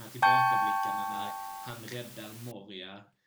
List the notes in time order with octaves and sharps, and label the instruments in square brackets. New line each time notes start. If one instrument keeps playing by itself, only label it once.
[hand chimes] G5 A5 C#6 G6